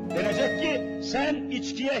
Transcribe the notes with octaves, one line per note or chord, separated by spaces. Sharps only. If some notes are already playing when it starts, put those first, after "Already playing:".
Already playing: F#2 E3 A3 C#4
E5
D#5
C#5
D#5